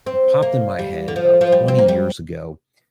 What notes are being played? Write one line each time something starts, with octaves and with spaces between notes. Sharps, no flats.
C4
A#3
G3
D3
F3
F3
G3
C4
A#3
G3